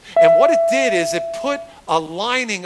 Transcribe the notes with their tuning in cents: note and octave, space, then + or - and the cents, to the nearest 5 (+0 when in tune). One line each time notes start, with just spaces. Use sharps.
E5 +15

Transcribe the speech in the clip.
And what it did is it put a lining